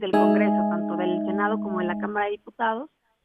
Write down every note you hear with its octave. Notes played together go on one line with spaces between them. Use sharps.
G#3 D#4 D#5 E5 G#5